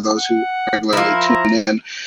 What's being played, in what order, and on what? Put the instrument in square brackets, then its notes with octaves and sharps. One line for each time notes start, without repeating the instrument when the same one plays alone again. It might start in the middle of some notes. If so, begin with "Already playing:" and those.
[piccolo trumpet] F#5
[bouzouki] F3 E4 [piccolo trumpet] A#4
[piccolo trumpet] A#5